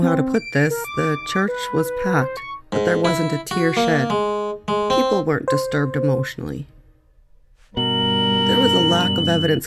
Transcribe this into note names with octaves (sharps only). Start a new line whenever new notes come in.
C4
D7
A#4
D6
B4
B4
C5
C#6
G#2
E4
F#4
A#3
G#3
G#3
C4
C5
G2 B2 A#4 F#7